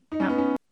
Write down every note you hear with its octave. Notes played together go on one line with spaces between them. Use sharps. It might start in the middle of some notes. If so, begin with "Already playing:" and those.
D#4
C#4
B3
C#4